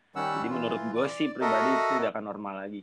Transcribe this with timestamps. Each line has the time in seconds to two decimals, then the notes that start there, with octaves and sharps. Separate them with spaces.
0.16 D#3 G3 C#4 F#5 E6
0.50 E3 F4
0.96 D5
1.41 F#4 A4 A#4 D#5 E5